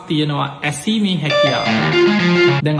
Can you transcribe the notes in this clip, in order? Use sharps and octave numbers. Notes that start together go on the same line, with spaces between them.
D5
F5
A2
D#2
F4
G#3
F3
F4
C#3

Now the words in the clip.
තියෙනවා ඇසීමේ හැකියාව. දැන්